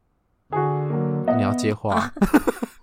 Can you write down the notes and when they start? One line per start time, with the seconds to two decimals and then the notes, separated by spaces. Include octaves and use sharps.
0.52 D3 F#4 G#4
0.90 F#3 A#3
1.28 B3 D#5 E5 F#5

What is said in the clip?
你要接话，啊、